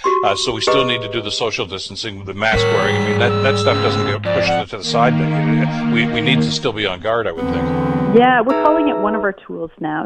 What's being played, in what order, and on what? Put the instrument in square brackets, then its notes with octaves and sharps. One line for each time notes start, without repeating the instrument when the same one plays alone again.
[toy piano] F#4 G4 C6
G4 G#4 B4 D#5 A#5 D#6
[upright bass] A2 D#3 [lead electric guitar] G3 C#5 [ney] A#4 [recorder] B6
[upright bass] G#2 [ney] G#4
[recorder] E6
[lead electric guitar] A2 C#3
[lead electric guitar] F2 [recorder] D5
[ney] D5 [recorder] F#5
[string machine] D#3 A#3
[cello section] E2 D3 F#3 [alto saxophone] B3 [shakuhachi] C4
[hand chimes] D#4 G#4 B4 E5 A#5 E6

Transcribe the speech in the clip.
Uh, so we still need to do the social distancing, the mask wearing. I mean that that stuff doesn't get pushed to the side. That uh, we we need to still be on guard. I would think. Yeah, we're calling it one of our tools now.